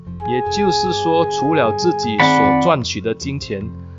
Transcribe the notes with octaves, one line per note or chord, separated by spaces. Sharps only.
G#4 G#5
D#3 C4 D5 F#5 B5